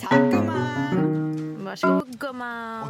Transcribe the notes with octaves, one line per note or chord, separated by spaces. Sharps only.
C#3 B3 G#4 C#5
G#2
B2
C#3
F#3
D#3
F#3 C#4 F#4